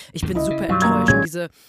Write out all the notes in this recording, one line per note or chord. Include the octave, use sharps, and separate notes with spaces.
E2 A2 D3
C#2 E4 D#5
C#3
F#2 B2 F#3 G3 F4
A#3 A#5 G#6
A1 A2 G#3 A#3 C#4 G#6